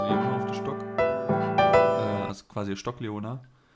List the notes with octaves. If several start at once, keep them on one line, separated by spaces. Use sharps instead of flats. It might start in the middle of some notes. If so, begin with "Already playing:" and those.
Already playing: D5 G5
A2 G3
B4 E5
A2 E3 G3
D5 G5
B4 E5